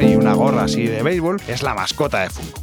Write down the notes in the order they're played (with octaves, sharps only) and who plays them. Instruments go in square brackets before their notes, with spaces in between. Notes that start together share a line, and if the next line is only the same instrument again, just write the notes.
[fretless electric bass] D3 A3 C4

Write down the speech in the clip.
y una gorra así de béisbol, es la mascota de Funko.